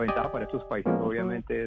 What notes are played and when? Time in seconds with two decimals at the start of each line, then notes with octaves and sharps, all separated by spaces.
0.08 G4 D5 D#5 G#5
0.86 F3 G#3 A#3 B3 C#4
1.18 F#3